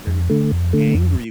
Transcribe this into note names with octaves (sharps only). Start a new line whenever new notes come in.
F2
D3 A3
F2
D3 A3
F2